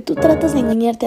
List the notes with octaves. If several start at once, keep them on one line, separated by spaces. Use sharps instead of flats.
D#2 C#3 G#3 C#5
G#3 D#4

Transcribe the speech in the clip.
tú tratas de engañarte